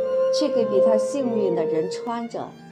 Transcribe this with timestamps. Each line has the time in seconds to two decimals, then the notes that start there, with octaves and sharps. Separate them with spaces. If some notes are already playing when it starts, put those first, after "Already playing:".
Already playing: C5
0.53 C3 G#3
1.19 C3 G#3 A#4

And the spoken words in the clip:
却给比他幸运的人穿着，